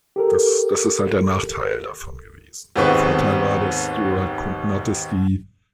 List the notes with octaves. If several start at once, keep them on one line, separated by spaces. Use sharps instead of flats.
G4 A4 A#4
D#2 G#2 B3 C4 B4 C#6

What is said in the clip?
Das, das ist halt der Nachteil davon gewesen. Der Vorteil war, dass du halt Kunden hattest, die